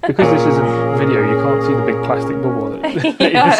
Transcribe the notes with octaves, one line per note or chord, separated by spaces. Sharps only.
A#2 C#4 G#4 A#4